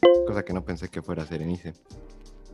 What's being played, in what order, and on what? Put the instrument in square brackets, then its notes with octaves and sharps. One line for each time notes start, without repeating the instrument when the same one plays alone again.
[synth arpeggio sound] F4 C5